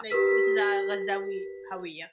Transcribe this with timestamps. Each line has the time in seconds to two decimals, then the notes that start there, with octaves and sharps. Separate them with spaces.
0.10 G4 A#4 B4 B6